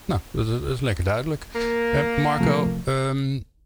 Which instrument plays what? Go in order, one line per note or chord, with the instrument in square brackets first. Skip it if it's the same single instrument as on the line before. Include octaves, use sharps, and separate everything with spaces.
[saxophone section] A#3
[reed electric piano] C3 F3 A3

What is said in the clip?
Nou, dat, is lekker duidelijk. Uh, Marco, um,